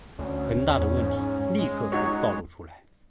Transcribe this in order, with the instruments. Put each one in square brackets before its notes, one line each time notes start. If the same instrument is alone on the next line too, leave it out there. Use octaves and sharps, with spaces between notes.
[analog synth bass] D2 [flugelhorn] C#4
[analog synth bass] E2
G#2
G#3
[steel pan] D#4 F#4 C#5